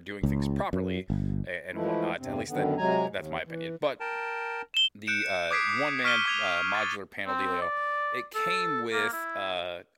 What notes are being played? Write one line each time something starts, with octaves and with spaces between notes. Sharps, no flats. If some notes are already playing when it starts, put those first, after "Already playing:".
C#2
F#2
G1
E3 F3 G#3 A3 E4
E2 G2 C3 C4
F#2 D3 D#3 B3
C3 F#3 G#3 G#5 A#5
D#2
E3
A#4 G5 A5
E7 G7
F#6 G6 C#7 D7 E7
D6 D#6 G#6 B6 C7 D7
D6
C#6 F6 B6 D7 D#7 G7
D6 G#6 F7
A6
C4
D5
A4
A#3
E4